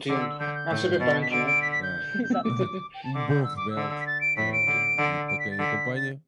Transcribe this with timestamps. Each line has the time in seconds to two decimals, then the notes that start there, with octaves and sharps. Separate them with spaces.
0.09 D3 D6
0.19 E6
0.30 E6
0.40 D3 G6
0.55 G6
0.70 A2
1.00 B2 A6
1.22 B6
1.31 D3 D7
1.46 D7
1.62 B6
1.72 B6
1.83 G6
2.23 G6
2.33 E6
2.44 D6
2.94 G5
3.04 A5
3.14 D3 D6
3.29 G6
3.44 E6
3.57 D6
3.70 E6
3.76 D3
4.00 B6
4.07 A6
4.21 D7
4.37 A2 B6
4.53 D7
4.67 D3
4.98 D3
5.28 D7
5.40 B6
5.51 A6
5.59 D3 B6
5.96 A6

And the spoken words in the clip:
tempo. Há de saber É. punks, não é? é, Exato. um bom rebelde. eh, Sim. e para quem acompanha,